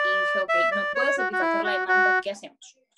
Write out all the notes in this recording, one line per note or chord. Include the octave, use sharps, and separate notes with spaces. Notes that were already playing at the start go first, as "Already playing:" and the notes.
Already playing: D5
E5
D5
C#5
F#4
F#4
E4
F#4
F#4